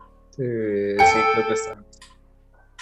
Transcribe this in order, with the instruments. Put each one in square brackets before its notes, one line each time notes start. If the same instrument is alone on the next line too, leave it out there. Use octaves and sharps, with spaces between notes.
[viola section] A4 [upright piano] G5 C#7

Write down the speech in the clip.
Eh, sí, creo que está.